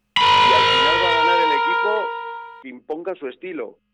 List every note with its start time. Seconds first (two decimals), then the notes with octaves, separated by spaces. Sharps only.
0.17 A#4 B5